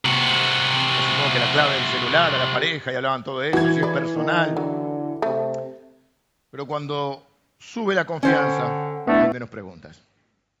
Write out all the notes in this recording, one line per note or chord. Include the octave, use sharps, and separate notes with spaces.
C3 F#4
E3 F#4 G#6
B4 D5
D#3
D3 F#3
C3 A3
D3 C#4 C5 G5
A3 B3 D4 E4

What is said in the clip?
o supongo que la clave del celular a la pareja y hablaban todo eso, si es personal. Pero cuando sube la confianza, hay menos preguntas.